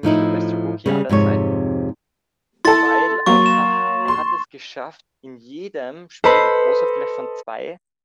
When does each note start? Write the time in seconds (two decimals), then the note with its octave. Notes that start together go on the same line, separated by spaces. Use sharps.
0.03 A2 F3 D#4 E4
0.86 C#3 G3 C#4
1.09 F2 G#2 C3 C#5
2.65 E4 A4 C6 A6
3.26 F#3 A#3 C#6
3.46 E7
4.08 C6
6.24 A4 B4 C5 D#5 B5